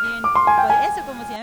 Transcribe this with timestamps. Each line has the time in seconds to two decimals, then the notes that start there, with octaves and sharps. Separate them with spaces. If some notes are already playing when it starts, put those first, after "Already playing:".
Already playing: F6
0.24 D6
0.35 C6
0.47 G#5
0.58 G5
0.70 G#5